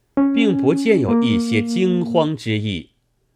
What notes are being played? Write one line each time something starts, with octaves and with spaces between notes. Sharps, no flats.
C#4
A#3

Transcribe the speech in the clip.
并不见有一些惊慌之意。